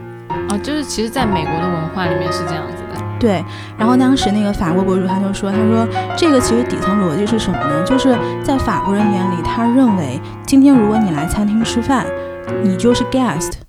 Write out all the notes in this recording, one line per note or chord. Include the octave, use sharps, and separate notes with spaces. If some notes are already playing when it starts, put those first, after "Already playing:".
Already playing: A#2 F3
F2 F3 A#5
F#2 C#3 F3 A#5
A#5
G#5
D#5
F#2 F3 C#5
D#5
F5
G#2 F3
A#2 F#3
F#5
A#2 F#3
A#5
G#2 F#3
F#5
F5
D#5
F#2 F3
D#5
A#2 F3
F5
D#5
C#5
B4
A#2 F3 B4
D#5
B5
A#5
A#2 F3 G#5
B5
B5
A#5
G#2 F3 A#5
F2 C#3 F3 G#5
F#5
F5
F2 F3
C#5
A#2 F#3
B4
F3